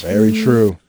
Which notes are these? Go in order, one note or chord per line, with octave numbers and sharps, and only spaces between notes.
A3